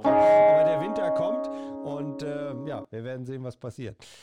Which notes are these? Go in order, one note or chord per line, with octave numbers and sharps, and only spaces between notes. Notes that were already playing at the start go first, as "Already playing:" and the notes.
C#4 D#4 G#4